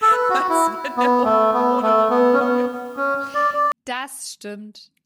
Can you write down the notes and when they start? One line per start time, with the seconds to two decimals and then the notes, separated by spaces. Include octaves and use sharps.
0.02 A4
0.11 B4
0.30 F#4
0.50 E4
0.97 B3
1.25 A3
1.54 B3
1.82 A3
2.11 B3
2.33 C#4
2.40 B3
2.97 C#4
3.35 D5
3.54 D5